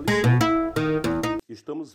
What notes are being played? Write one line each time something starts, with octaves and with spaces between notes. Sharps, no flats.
G#3
B2
E4
D#3
E2
D#4